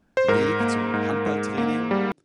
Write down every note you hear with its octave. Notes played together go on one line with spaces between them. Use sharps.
C5
G#2 A#4
A#3
G#2
G#2
A#3
G3